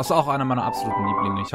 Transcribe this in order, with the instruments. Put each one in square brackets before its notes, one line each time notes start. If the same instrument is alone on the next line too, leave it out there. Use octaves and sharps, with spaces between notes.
[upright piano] G#5
A5
G5
B5
C6
C#6